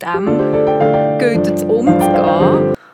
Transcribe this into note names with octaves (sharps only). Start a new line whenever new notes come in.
G4
D3 A3 D4 F4 A4
G4 C5
A4 D5
G5
D3 A3 D4 F5
D5 G5
G2 F3 D4
G2 F3 D4 C5 F5
D5 G5
C5 F5
C5 F5
G2 D3 F3 C4 G4 C5
G4